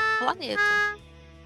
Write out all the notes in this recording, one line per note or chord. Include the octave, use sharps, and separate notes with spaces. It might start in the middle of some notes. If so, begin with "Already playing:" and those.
Already playing: A4
G#4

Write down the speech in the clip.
planeta.